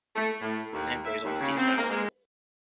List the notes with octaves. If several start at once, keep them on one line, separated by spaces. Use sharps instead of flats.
A3
A2
D#2
E5
D#2
C#3
C4
A#3
G#3